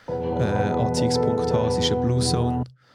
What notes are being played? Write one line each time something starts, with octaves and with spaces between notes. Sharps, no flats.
E2 B4
E2
B4
B2
B4
E2
E2
B2 B4
B2 A4
E2
B2 B4
E2
B2
E2
E2
B2